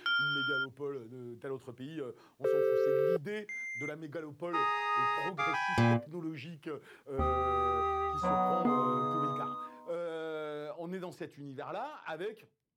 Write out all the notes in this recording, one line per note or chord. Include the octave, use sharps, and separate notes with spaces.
F6
G4 A4 C5
C7
G#4 A#5 D#6
G#4 F5 D6
G5 G#5 B5
A#2
D#2 G4 D#6
F#3 B3 D#4
C#3 B3 C6 D#6